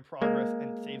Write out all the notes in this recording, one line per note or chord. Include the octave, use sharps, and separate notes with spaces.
G#3 A#3